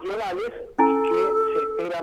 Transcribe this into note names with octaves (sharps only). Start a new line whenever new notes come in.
C#4 E4 A4 G#5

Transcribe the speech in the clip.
globales y que se espera